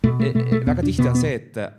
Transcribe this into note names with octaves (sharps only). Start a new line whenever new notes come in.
B2 A3
A3
B2 A3
A3
E2 B3
D4
B2 B3
B3